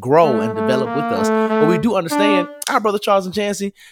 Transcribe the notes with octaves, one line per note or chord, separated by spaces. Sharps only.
A3
A3
A#3
A3
A3
D4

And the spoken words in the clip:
grow and develop with us. But we do understand our brother Charles and Chancey,